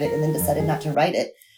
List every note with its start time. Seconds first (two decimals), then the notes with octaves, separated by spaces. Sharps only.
0.05 A#4
0.39 F2
0.60 G#4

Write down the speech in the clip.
it and then decided not to write it